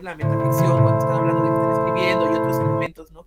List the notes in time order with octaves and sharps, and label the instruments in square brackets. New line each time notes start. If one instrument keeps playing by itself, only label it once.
[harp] A2 D3 [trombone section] A3 E4 C5
[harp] C3
C3 E3
A2 D3
C3
A2 D3